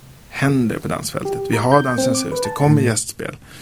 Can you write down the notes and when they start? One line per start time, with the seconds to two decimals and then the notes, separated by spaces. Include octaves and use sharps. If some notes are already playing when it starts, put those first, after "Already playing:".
1.25 G4
1.53 A#5
1.72 G6
1.98 C4
2.15 D6
2.32 B4
2.45 A5
2.66 A2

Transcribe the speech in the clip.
händer på dansfältet. Vi har Dansens hus, det kommer gästspel.